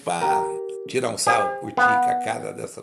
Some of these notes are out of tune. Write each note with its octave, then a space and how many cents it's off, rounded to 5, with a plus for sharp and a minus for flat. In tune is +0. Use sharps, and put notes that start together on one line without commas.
G4 -20 A#4 +0
G4 +45 C5 +0
B3 -5 F5 +0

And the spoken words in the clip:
para tirar um sarro, curtir com a cara dessa